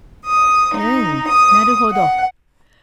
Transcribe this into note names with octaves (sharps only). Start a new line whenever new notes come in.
D#6
D#4
D#6
F#5